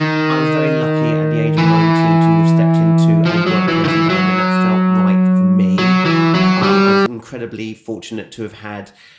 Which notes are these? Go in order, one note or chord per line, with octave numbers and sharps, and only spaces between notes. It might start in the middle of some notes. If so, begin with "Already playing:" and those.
Already playing: D#3
E3
F3
F#3
E3
D#3
E3
F#3
F#3
E3
F#3
G3